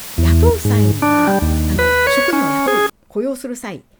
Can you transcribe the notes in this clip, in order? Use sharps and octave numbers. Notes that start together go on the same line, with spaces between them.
E2
G#2
D4
G3
D#2
B4
C#5
C#4
G#4